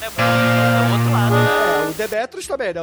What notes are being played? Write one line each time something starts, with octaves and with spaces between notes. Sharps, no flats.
A#2 C5 F5
D4 G#4 D#5